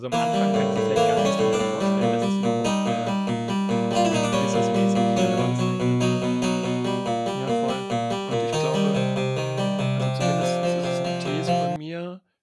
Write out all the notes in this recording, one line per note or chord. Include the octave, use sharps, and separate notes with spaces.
E3 A#3
G3
A2
A2
E3 A#3
G3
C#4
A2
D4
A2
G3
A#2
G3
A#2
G3 D#4
A#2
G3
A#2
G3
A#2
G3 F4
E4
A#2 D#4
D4
G3 C#4
A#2
G3
A#2
F#3 C#4
B2
F#3
B2
F#3 D#4
B2
F#3 D#4
B2
G3
A#2
G3
A#2
G3
A#2
G3
A#2
D#3 D#4
G3
C3
C3
D#3
G3
C3
C3
F3 D4
C3
F3
C3
F3
C3
F3